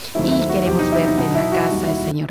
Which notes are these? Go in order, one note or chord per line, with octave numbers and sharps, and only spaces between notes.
D#2 D#3 F#3 A3 C4 E4
E4
F#4
E2 C3 F#3 G4
D#4
E4
D#4
B2 F#3 B3 D#4
E4
F#4
D#2 D#3 G3 F#4
E4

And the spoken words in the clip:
Y queremos verte en la casa del Señor.